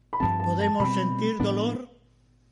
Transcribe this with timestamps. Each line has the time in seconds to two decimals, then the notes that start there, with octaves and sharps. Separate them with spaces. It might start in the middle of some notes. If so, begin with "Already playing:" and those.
0.13 B5
0.20 G2 F3 C4 A5
0.40 A5
0.60 A5
0.80 B2 G3 C4 B5
1.40 A2 F3 B3 D4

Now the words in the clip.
¿Podemos sentir dolor?